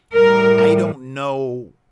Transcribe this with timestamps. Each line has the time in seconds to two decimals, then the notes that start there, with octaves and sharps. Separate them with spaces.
0.15 A2 G3 A#4